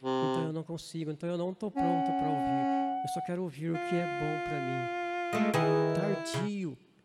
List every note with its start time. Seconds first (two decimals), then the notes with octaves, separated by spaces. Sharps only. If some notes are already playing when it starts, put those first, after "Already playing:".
0.03 C3
1.76 C#4 F#5
3.74 F4
5.33 G#3 A3
5.54 D#3 E3 E4 G#4
6.34 C#3